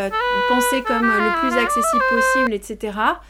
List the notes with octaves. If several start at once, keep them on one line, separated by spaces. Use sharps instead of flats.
A4
B4
A4
G4
F4
E4
F4
D5
E5
D5
C5
C5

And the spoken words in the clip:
pensé comme le plus accessible possible, etc